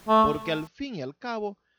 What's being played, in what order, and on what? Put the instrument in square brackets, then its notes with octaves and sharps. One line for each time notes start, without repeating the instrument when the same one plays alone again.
[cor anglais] A3